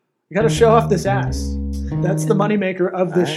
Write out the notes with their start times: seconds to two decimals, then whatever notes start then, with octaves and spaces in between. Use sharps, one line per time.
0.41 D#3
0.57 D#2
1.06 C3
1.27 C#2
1.92 D#3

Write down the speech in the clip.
you got to show off this ass. That's the moneymaker of this I know.